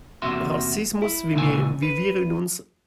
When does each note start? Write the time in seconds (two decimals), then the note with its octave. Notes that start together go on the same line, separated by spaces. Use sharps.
0.22 E2 C3 A#3 F#4 E5 C6
1.02 E4
1.35 C#2 A#2 C#3 E3 A4 G#5
1.82 B4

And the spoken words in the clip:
Rassismus, wie wir, wie wir ihn uns